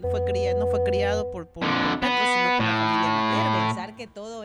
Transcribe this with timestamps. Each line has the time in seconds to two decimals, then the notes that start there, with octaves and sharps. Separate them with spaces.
0.04 F2 B3
1.62 F2 D3
2.02 B3
2.60 A2